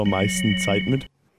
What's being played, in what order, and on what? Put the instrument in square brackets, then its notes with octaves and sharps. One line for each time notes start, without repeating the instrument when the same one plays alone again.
[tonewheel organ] F#3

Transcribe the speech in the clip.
am meisten Zeit mit?